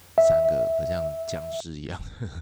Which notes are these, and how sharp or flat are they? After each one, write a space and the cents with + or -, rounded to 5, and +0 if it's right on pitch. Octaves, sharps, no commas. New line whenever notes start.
E5 -10